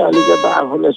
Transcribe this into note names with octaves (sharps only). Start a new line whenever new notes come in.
C#5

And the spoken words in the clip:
अलिकति आफूलाई